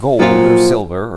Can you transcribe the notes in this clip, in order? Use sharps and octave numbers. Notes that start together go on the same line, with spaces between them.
A#2 F3 F#3 F4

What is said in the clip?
gold or silver